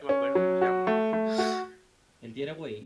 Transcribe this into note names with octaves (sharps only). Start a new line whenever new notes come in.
C#4
F#3
F#4
A3
A3
F#4